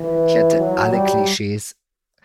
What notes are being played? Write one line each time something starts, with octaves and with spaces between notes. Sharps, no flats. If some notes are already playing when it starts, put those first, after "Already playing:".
Already playing: E3
F#3
G3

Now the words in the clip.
ich hatte alle Klischees,